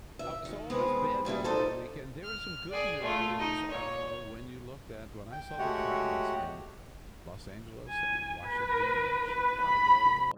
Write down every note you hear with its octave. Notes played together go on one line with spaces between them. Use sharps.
E5
D#3
D#3 G#3 B3 C4 G#4 B4
A#2 G3 E4 G#4
D4 D#4 A4 C5
F6
G#4 D5
A3 F4
D#4
C#5
G5
G#3 A3 F#4 G4 C#5 F#5
G#5
B4
B4
B5